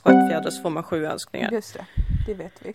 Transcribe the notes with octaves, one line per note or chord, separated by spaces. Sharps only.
G3 C4 F#5